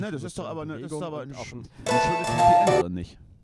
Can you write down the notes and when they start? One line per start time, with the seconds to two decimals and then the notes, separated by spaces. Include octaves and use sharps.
1.86 A3 B4 A5
2.24 A#2 A5
2.38 D#3 F4 A5
2.67 C3 F#4 D5